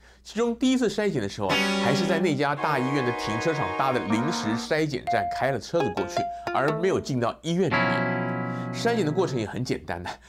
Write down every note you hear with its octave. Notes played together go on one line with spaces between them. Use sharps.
F#3 G3 B3 C#4
D#4 F#4 A#4 B4 C#5 G#5 C6
A#3 B3 F4 A4 B4 C5
F5
G#4
F3
F5
F4
A3
B2 F3 F#3 C#4 E4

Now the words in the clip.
其中第一次筛检的时候啊，还是在那家大医院的停车场搭的临时筛检站，开了车子过去，而没有进到医院里面。筛检的过程也很简单的，